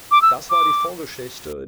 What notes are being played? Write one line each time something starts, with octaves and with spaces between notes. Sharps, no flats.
D6
E6
D6